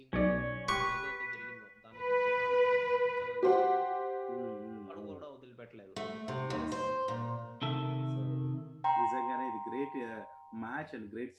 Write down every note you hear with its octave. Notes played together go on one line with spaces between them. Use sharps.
B1 C#4 C#5 D5
G4 B4 C#6
B4
G4 C5 F#5
A3
C3
D#2
C5
A#2
C3 D#3 A4 E5
G5 A#5 C6